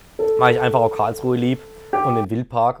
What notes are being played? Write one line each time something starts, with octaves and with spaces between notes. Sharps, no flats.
A4
G4